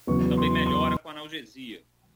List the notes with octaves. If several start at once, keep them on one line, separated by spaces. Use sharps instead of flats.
E2 C#3 F#3 B3 C#6
C6
C6